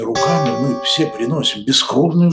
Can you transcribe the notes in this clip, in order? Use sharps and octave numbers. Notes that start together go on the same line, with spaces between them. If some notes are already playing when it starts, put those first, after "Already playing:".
G4 C#5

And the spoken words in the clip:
руками, мы все приносим бескровную